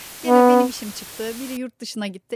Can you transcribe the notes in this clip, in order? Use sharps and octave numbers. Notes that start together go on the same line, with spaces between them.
B3